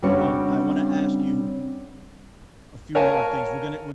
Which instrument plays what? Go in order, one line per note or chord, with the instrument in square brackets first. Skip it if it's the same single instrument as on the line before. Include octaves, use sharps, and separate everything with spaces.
[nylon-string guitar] C#3 G3 C4 D4 F#4 C#5
[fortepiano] A#4 C#5 F5 G#5 A5